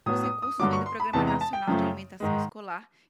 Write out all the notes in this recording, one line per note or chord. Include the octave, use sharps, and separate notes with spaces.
A2 F#3 B3 D#6
D#6
D#6
G2 D3 F#3 D6
C#6
C6
B5
E2 C3 E3 G#3 A5
A#5
A5
G5
F#2 C#3 F3 A3
G#2 D#3 G#3